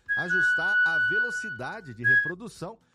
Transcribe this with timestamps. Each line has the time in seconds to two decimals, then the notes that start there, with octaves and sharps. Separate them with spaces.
0.09 G#6
0.29 F#6
2.05 G#6